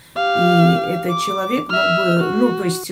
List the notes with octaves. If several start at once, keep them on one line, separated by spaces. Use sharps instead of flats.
G4 F5
D6
E5 F6
F#4